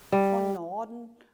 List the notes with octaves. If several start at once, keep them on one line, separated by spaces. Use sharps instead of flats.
G3